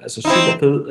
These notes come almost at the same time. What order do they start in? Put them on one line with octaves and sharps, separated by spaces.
D#4 E4 C4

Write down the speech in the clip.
Altså super fed.